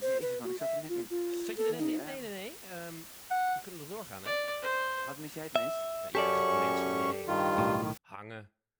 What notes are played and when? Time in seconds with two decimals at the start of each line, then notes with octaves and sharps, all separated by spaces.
0.02 C5
0.22 B4
0.44 F#4
0.60 E5
0.89 F4
1.10 F4
1.57 A4
1.79 D#4
3.31 F#5
4.25 D5
4.63 C5
5.56 E5
6.15 F#2 C#4 G4 A4 D5 C#6
7.28 G2 D#3 F4
7.58 B1 A2
7.82 D#3